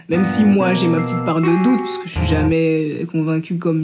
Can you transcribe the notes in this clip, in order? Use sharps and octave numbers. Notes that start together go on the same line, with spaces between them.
G2 A#2 B3
B2 A#3 C4
E6 C7
F#4 G4 G#5
E2 A2 D3 F3 G#3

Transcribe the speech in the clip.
Même si moi, j'ai ma petite part de doute, puisque je suis jamais convaincue comme